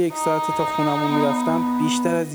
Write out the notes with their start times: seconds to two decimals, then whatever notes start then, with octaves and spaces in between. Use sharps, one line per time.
0.13 D#4
1.08 B3